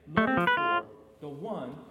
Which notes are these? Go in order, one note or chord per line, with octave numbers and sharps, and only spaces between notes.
A3
C4
F3
B4
F4